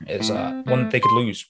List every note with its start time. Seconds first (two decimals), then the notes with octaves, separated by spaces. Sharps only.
0.20 A2
0.37 C4
0.68 A3
1.03 C6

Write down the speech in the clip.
is uh, one that they could lose